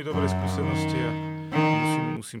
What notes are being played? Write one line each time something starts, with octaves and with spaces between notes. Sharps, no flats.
F#2
D#3
D#3